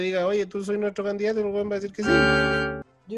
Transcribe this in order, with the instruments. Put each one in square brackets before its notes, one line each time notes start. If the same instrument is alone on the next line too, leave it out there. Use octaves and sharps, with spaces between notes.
[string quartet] D2 C#4 G4 A4 F6 G6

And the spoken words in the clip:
diga, oye, tú soy nuestro candidato, y el buen va a decir que sí. Yo